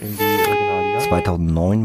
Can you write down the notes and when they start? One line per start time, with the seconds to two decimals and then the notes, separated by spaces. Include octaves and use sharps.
0.19 A4
0.37 A4
0.46 G#4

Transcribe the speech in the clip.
in die Regionalliga? 2009